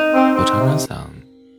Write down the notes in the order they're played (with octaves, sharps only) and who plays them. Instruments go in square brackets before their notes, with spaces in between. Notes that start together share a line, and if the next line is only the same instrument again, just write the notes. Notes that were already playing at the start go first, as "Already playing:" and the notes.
Already playing: [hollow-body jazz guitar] D#4
[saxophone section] C4
C4
C3